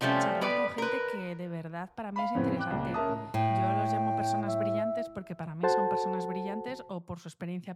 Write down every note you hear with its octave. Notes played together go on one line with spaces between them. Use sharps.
C3 F3 G3 A3 C#4
B3 B4 D5
A#4 B4
F5 B5
F2 A2 C#3 B3 C4
G5 D6 F#6
C#2 A#2
C#4 A#4 E5 A5 D#6
A2 G5
E5
F#4 A4 C5 F#5 A5